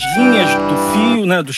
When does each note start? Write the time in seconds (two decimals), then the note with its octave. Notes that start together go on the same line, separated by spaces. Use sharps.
0.02 F#5
0.13 G2 E3 G3 G5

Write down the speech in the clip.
linhas do fio, né, dos